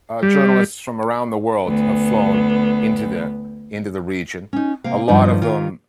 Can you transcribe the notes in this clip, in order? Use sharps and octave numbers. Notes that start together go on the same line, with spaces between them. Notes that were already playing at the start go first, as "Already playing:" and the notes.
G3
D2 B3
C#4 D#4
C3 A#3 F5
G2 D#3 F3 B3 D4 D#4
D#3 F4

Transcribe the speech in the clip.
uh, journalists from around the world have flown into the into the region. A lot of them